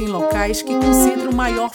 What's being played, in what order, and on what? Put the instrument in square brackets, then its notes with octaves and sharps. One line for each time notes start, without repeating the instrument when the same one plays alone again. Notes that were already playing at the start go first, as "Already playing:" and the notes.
Already playing: [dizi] G#4
[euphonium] D#4
[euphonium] C4 [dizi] G#4
[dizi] G#4
F#4
F4
F4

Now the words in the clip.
em locais que concentram maior